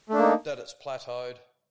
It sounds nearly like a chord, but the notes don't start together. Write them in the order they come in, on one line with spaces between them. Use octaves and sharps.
A3 D4 A#3 D#4